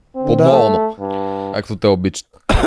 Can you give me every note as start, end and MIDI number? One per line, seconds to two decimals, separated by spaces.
0.15 0.43 60
0.51 0.88 57
1.00 1.53 43